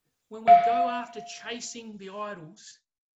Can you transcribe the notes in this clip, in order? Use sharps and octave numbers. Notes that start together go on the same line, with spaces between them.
F5